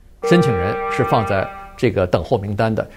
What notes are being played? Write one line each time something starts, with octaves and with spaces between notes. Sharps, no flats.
G3 A#4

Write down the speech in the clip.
申请人是放在这个等候名单的。